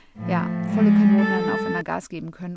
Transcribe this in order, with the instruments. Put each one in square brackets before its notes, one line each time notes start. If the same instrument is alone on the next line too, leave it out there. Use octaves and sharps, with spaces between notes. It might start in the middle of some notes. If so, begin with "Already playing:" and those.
[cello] A2 F3
G3 G#3
A4